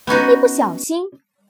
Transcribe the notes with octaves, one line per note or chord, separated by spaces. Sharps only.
B3 C#4 D#4 F#4